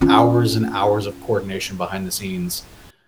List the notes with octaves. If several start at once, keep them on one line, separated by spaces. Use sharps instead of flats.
C#4 F4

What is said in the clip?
hours and hours of coordination behind the scenes